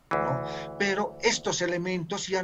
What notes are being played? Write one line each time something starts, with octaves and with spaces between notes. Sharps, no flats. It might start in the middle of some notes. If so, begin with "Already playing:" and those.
D2 E3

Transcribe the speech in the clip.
¿no? Pero estos elementos ya